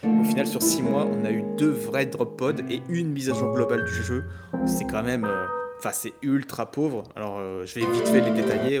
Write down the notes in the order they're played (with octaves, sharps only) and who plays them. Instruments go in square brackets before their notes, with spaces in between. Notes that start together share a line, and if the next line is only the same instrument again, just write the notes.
[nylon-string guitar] D3 F3 A3 A#3 D#4
E3 G3 B3 E4
D#3 G#3 A#3 C#4 A#4
C3 B3
[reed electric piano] A2 G#4 C#5 C#6
F2 G6
C2 F3 G#3 C4 A#4 G5
C2
B4 A#5 D#6 G6
[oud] B3 F4
G3 A3 E4
E3 A#3
E4
C4 G4
F#2 A2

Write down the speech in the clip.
Au final, sur six mois, on a eu deux vrais drop pods et une mise à jour globale du jeu. C'est quand même, euh, enfin, c'est ultra pauvre. Alors, euh, je vais vite fait les détailler.